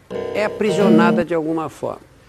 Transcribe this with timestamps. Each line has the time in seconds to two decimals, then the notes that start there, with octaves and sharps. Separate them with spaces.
0.11 B1 F#2
0.66 A2 D#3 D#4
0.80 D#3 F#3 A3 C#4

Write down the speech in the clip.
é aprisionada de alguma forma.